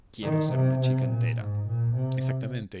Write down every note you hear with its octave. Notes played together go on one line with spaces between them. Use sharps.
D#3
C3
C3
A#2
G#2
A#2
C3